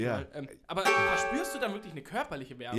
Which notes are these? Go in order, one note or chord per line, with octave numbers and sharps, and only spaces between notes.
G4 A4 C#5 G5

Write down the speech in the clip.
Ja. Weil, ähm, aber verspürst du dann wirklich eine körperliche Wärme?